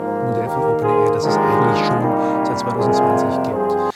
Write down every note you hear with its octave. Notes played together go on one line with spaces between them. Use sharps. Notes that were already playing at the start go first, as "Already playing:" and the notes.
Already playing: G#2 F3 A#3
D#2 D#3 A#3 G4 A#4
G#4 C5
D#2 D3 F3 G#3 G4 A#4
C2 A#2 G3 A#3 D#4 G4
F2 C3 G3 A#3 F4 G#4
G2 F3 C4 G#4 C5